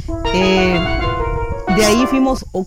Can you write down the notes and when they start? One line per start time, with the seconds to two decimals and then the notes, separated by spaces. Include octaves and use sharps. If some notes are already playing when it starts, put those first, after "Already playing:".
0.08 E4
0.24 E4 A#4 A#5
0.41 E4 G#4 G#5
0.56 E4 F#4 F#5
0.72 E4 F5
0.86 E4 F#5
0.99 F4 B4 F5
1.20 A#4
1.36 A#4
1.52 C#5
1.67 E4 F#4 F#5
1.82 E4 F4 F5
1.99 G4 D5
2.15 F4